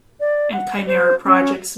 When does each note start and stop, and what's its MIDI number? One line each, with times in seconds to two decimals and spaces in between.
0.20 0.52 74
0.53 0.74 78
0.87 1.14 72
1.25 1.52 61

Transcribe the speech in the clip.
and chimera projects,